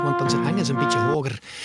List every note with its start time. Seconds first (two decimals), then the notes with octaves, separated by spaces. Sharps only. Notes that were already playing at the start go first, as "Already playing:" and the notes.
Already playing: E2 C#3 F4
0.25 A#2 F3 A#3
0.76 F4